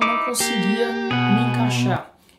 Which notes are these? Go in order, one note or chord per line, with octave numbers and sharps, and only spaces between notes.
D#4 E4 D6
A#3 G4
B2 G#4 F#5